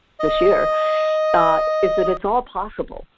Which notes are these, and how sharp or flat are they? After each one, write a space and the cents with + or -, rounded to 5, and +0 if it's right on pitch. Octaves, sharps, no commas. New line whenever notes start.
D#5 +0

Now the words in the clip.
this year, uh, is that it's all possible.